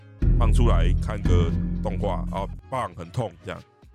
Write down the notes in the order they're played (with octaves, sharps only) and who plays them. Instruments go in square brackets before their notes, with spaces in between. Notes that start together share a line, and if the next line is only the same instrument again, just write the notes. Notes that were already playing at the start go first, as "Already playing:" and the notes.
[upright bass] E1 C2
F1